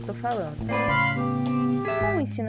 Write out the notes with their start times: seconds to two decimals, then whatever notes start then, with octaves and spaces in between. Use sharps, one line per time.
0.69 A#3 C4 B4 D5 C7
0.88 C#3 F5 B5 C6
1.17 B3 G4
1.85 G#4 E5 B6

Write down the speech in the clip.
estou falando. Com o ensino